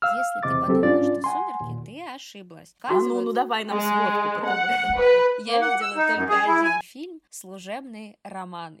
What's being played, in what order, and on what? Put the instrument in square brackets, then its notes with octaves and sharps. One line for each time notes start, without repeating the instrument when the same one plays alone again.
[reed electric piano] F5 E6 F6
E2 C3 D#5 D6 A6
C#2 F#3 C4 G4 A4
G#2 C#4 D4 F4 D5 A6
F#5 G#5 C6
D#2 A#2
[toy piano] F#4
[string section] G#3
F#5
B4
[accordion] A#3
F#5
E6
D#4
F#2
G#4
E4
G#5